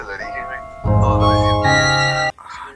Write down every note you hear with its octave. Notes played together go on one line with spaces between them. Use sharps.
E5 F5 C#6
A1 F2 G#2 G#3 D#4 C5
G#3 C#6
C#3 G4 D#5 G#5 F6 A#6 B6